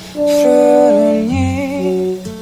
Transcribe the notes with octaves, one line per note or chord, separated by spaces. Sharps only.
D4
F#3